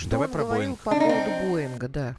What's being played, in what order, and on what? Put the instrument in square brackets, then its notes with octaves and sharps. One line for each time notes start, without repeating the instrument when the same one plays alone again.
[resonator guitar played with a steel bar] D4
D#4
C4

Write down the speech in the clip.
Что Давай он про говорил Боинг. по поводу Боинга, да?